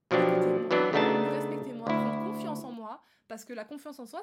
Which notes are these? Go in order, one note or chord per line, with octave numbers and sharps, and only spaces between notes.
B2 F3 F#3 D4 G4
E3 F#3 B3 D4
C#3 A3 B3 D4 D#4 A5
D2 E4